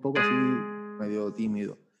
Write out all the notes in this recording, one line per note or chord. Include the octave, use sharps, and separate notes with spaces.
G#3 G#4 D5